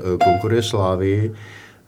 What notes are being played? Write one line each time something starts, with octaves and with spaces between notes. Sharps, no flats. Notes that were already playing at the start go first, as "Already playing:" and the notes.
F5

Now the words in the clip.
konkuruje Slávy.